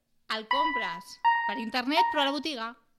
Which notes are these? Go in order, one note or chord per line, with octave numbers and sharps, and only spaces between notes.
B5
A#5
A#5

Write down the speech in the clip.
el compres per internet però a la botiga.